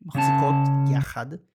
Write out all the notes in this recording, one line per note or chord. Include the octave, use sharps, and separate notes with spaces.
C#3 C#4 A5